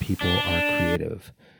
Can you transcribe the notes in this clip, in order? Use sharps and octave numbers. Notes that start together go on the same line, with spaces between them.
D4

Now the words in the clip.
people are creative.